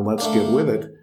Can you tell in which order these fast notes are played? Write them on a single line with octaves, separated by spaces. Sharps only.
A#3 D4 A3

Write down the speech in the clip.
Let's get with it.